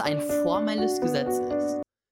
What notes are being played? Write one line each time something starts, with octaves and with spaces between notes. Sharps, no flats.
D4
D4
D4
F#4
B3
F#4
D4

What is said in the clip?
ein formelles Gesetz ist.